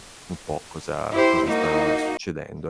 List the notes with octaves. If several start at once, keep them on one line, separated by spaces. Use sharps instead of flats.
E4 G4 C5
A#3 D#4 F#4